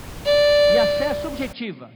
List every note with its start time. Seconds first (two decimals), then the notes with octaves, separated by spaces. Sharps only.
0.26 D5